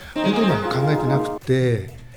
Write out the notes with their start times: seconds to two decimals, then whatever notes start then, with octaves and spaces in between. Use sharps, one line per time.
0.15 C4 D#4
0.24 G#3
0.32 A#3 G#4
0.41 C4
0.48 G#3 A#4
0.66 F4
0.82 F4
0.90 D#4
0.98 F4
1.07 D#4
1.14 A#3